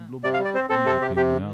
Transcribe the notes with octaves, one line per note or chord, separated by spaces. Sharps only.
C3 D5
F5
G3
D5
C4 C5
C4 A4
C3 A4
C3 G4
C3 G4